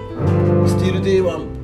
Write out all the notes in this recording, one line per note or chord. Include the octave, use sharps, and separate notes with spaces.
G2 B2 D3 F3